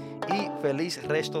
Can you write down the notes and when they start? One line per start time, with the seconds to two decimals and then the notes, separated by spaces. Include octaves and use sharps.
0.22 G#3
0.31 G4
0.39 D4